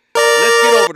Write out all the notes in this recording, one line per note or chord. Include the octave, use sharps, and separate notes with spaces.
A#4 D5 A#5